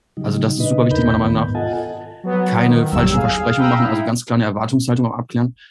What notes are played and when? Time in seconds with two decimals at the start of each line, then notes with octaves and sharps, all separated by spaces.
0.17 C#3 F#3 G3 D#4
0.60 C#3 D4 D#4 B4 D#5
0.91 D#2 B2 A#4 B5 G6
1.20 G#2 D#3 B3
1.55 F4 A4 D#5 F#5 G#5 A5
2.23 F#3 B3
2.63 D#3
2.91 G1 D#2 F#3 G3 E6
3.13 G#4 F5
3.57 F5 G5 A#5 B5 D#6 E6
3.78 E4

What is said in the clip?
Also das ist super wichtig, meiner Meinung nach. Keine falschen Versprechungen machen, also ganz klar eine Erwartungshaltung auch abklären.